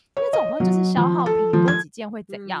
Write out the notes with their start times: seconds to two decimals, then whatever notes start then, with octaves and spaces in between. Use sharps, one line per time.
0.17 C#5
0.33 D#5
0.60 F#3
0.97 F3
1.26 A4
1.53 F3
1.68 G#6